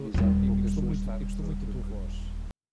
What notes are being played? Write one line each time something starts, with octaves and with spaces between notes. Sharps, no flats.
D#1 G3